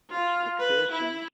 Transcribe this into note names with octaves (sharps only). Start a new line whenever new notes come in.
F4
B4
E4